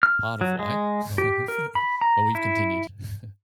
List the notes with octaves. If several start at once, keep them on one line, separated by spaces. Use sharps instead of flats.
F6
F#3
G#3
G4
A#4
B5
A#5
E4